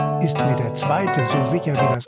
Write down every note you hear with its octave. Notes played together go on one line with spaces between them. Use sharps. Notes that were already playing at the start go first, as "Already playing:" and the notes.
Already playing: D3 A3
B2 G3
A2 G3
F#4
C5
C3 F#3 A3 D5
A2 F#3 A3 C5